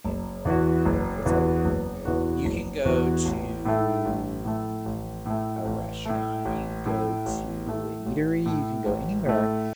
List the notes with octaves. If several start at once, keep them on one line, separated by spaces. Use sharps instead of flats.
F#1
E2 E3 B3 F#4
F#1
E2 E3 B3 F#4
F#1
E2 E3 B3 F#4
F#1
E2 E3 B3 F#4
A1
A2 A3
A1
A2 A3
A1
A2 A3
A1
A2 A3
A1
A2 A3
A1
A2 A3
A1
A2 A3
A1
A2 A3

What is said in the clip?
getting that's all you're getting you can go to a restaurant, you can go to an eatery, you can go anywhere,